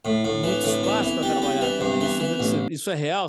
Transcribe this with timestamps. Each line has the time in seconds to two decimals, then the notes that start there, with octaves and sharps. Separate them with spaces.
0.05 A2 E4
0.19 E4
0.24 A2 D4
0.39 C4
0.44 E3 D4
0.64 A2 D4
0.75 C4
0.83 E3 B3
0.97 C4
1.03 E3
1.23 G3
1.42 G3
1.61 E3 D4
1.75 C4
1.81 G2
1.87 B3
2.01 E3 C4
2.20 E3
2.40 A1 D4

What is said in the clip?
muito espaço para trabalhar também. Isso, isso é real?